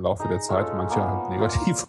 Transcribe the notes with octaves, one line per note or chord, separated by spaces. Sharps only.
D#4 G#4 D#5 A#5
G#3 C#4 F4 A4
G#3 A#3 B3 D#4
A#3 F4 D5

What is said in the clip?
Laufe der Zeit, manche halt negativ